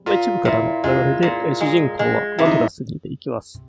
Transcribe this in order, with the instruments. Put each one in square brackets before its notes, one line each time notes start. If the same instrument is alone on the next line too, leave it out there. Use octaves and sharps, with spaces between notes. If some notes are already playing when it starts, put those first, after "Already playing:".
[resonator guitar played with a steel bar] A#2 [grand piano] F4
[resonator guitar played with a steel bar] A#2 [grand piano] E4
[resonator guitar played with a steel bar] G#3 [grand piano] F4
[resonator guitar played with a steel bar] A#2
G#3
G#3
[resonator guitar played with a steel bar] C3 [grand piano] E4
[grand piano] D#4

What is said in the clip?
まあ、一部からの流れで、えー主人公はマドラスに行きます。